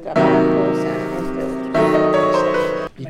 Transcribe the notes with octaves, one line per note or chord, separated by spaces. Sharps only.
C3 D#3 F#3 A#3 E5
D#3 F#3 A3 E5
D#5
C#5
C5
B4